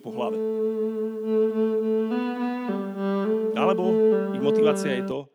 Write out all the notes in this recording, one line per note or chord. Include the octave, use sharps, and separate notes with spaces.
A3
A3
A3
A3
B3
B3
G3
G3
A3
A3
A3
G3
A3
G3